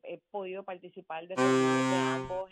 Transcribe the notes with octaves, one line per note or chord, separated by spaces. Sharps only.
C3